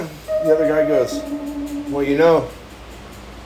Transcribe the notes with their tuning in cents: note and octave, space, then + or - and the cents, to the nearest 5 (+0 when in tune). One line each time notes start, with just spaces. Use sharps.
D#5 +5
D4 -30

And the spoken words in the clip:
And the other guy goes, Well, you know,